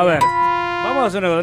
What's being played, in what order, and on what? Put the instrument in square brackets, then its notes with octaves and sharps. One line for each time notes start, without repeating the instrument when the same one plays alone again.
[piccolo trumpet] F4 [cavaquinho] B5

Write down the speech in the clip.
A ver, vamos a hacer una cosa.